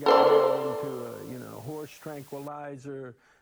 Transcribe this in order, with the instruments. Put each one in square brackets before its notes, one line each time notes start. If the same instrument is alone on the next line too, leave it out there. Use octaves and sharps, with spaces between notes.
[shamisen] A4 C5 D5